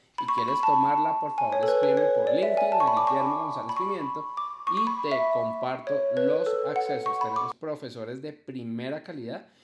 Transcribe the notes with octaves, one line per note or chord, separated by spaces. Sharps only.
B5
C#6
B5
C#6
A5
G#5
C#5
A4
B4
B4
C#5
D5
E5
G#5
A5
C#6
B5
D6
C#6
B5
C#6
D6
C#6
C#6
B5
E5
C#5
B4
A4
F#5
C#6
B5
D6